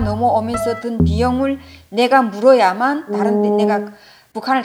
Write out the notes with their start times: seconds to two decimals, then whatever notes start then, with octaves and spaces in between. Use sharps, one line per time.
0.01 G2
0.54 G#2 E5
1.00 E2
3.10 G#3